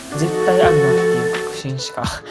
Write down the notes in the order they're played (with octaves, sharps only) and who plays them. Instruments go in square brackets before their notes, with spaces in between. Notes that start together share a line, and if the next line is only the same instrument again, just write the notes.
[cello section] F3 F#4 A4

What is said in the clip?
絶対あるなっていう確信しか